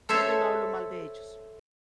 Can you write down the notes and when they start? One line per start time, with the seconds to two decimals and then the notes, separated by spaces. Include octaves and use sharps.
0.09 A4 C5 C#5 E5